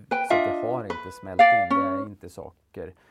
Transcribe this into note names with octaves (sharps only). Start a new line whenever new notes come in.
B4 G5
D4 F4 D#5 E5
B4
D5 F5
C#4